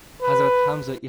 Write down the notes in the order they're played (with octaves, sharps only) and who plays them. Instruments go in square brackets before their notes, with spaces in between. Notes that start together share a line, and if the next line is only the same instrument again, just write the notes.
[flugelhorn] B4